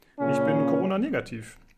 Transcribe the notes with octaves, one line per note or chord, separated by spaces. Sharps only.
A#2 C#3 C#4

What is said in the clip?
Ich bin Corona-negativ.